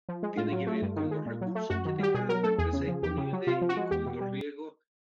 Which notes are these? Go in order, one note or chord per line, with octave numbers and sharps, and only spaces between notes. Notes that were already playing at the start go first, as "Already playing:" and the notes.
F3
G#3
A2 F4
F#3
A3
G2
D#3
G#3
A#2
F#3
A3
F#2 F#4
D#3
G3 G4
B2 G#4
F#3 A#4
A3 A4
E2 G#4
C#3
F3
E2 G4
C#3
F#3
C3 F4
F3
F#4
G#3
E2 G4
B2
G3